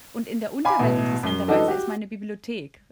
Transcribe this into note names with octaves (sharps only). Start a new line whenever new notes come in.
F5 G#5 A#5 B5 D6
A1 B2 E4 F#4
F#2 G7
E3 D4 D#4 F#4 A4
F#4 G4